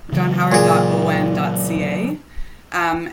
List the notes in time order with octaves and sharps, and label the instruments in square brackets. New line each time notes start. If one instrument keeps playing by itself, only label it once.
[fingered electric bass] C#3 E3 F#3
[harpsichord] A#2 G#4